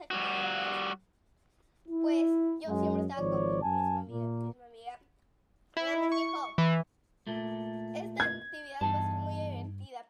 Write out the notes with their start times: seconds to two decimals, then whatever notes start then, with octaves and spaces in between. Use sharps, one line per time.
0.11 G3 F#4
1.88 E4
2.66 F#2 G#3
3.16 G#1 F3 C#5 D5
3.62 F#2 G#5 A5
4.09 A#2 A#3
5.77 E4
6.12 C#6
6.58 E3
7.27 A#2 A3
8.20 G#6
8.81 E2 G2 D#4 A5